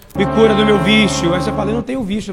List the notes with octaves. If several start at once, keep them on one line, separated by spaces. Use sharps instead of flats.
D2 A2 C4 C#4